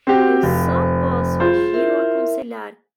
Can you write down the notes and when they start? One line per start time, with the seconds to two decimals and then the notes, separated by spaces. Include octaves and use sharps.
0.07 C4 F#4 G4
0.43 F1 F5
0.70 C5
1.40 F4 G#4 C5
1.73 E4 A#4 E5